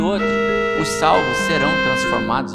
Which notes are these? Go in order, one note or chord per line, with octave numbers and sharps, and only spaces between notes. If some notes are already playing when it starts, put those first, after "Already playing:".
A#4 E5
C5